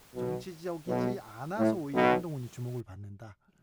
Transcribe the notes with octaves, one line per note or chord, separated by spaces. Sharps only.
B1 B2
B1 B2
A2
B1 B2